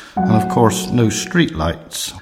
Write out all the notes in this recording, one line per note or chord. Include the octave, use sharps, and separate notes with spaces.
F#3 F#5